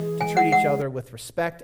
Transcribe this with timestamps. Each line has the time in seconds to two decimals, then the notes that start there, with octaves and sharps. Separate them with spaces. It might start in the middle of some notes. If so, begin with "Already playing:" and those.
Already playing: E3 G#3 G#4
0.21 G#5
0.37 F#5
0.52 F#5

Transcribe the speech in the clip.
to treat each other with respect.